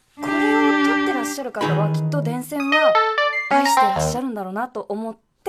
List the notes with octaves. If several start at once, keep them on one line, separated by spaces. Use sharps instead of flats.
D4 G4
D#3 E3 D#4 G#4 B5
D#6
D#5
A4
D5
C7
C#4
A#5
C4
D#2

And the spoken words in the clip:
これを撮ってらっしゃる方はきっと電線は愛してらっしゃるんだろうなと思って